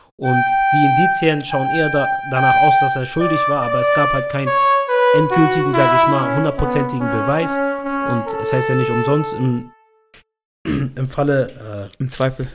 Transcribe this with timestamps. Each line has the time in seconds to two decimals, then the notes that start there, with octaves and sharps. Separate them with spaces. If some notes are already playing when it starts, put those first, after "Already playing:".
0.25 G5
1.51 G5
2.36 G5
3.20 D5
3.62 D5
4.46 C#5
4.89 B4
5.31 F#4
5.74 E4
6.16 C#4
6.58 B3
7.01 C#4
7.42 C#4
7.85 C#4
8.27 A4